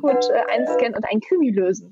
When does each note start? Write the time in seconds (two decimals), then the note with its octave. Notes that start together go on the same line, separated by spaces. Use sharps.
0.08 D4 F#4 B4 F#5
0.48 D5
0.58 D#5
0.67 D4 F4 B4 F5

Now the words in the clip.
QR-Code äh, einscannen und einen Krimi lösen.